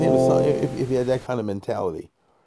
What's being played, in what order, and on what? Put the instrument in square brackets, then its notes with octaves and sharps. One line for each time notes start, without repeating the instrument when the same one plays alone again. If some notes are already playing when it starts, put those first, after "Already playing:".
Already playing: [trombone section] C3 F3 A3 C4